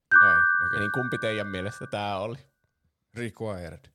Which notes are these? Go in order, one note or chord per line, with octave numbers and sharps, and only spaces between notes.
D6 F#6 G6